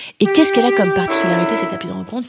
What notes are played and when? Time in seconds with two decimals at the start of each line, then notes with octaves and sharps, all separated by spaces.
0.25 G4
0.67 G4
1.08 F#2 D3 F#3 E4